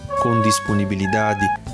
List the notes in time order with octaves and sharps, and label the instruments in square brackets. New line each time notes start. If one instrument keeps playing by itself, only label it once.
[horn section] C#5
G#5